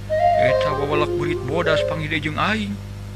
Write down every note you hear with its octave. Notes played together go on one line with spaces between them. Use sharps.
D#5
F5
D#5
C5
G4
G#4
F4
F4
G4
G#4
D5
C5